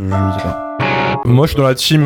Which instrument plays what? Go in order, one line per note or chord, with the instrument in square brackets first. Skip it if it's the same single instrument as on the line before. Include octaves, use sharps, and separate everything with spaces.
[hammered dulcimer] D4 E5 F5
[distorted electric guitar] C2 F#3 [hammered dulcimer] G#4 A#5 C#6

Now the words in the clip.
euh, je ne sais pas. Moi, je suis dans la team.